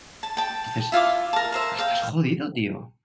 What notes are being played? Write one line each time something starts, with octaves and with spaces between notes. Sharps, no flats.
A5
G5 A5
E4 F4 F5 D6
A#4 A5
A#4 C5 E5
F5 G5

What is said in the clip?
Entonces, estás jodido, tío.